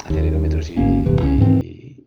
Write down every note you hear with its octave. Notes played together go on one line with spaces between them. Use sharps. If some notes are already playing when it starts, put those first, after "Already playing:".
D#2
G#1 D2 A#3 C#4
G1 E2 C3 E3
C#2 C#4
G#2 D#3 E3 C4